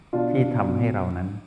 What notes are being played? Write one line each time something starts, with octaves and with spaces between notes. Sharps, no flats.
B2 D4 F4
B2
B2
B2
B2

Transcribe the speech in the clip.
ที่ทำให้เรานั้น